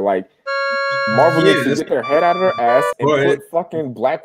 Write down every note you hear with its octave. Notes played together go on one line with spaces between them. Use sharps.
C#5 F6
D6
B4 D5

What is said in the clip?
Like Marvel Yeah, needs to get their head out of their ass and put fucking Black